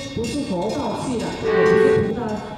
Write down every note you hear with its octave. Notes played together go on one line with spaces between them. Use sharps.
G#3 F#4 G4 A4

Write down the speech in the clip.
不是佛道去了，也不是菩萨